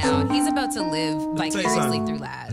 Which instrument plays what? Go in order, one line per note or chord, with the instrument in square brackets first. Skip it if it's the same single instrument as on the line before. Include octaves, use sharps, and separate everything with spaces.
[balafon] C4 B4 [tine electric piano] C#4 A4
[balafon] D4 [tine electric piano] G5
[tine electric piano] D#4
[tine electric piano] A3 F#4 [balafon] B5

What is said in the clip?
down. He's about to live me tell you vicariously through Laz.